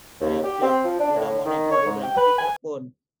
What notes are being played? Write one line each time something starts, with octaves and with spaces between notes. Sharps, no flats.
D#2
G4
C4
F3
D4
A2
D#3
C#5
G#2
G5
B4
G#5